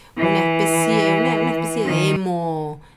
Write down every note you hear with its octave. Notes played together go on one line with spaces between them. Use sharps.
E3
D#3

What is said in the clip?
una especie, una, una especie de emo